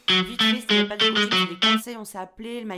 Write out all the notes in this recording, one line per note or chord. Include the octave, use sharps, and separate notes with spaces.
F#3
A3
G#3
A3
G#3
F#3
A3